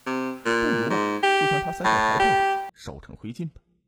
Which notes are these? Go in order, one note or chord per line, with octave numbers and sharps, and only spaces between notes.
C3
A#2
G#2
G4
A2
G4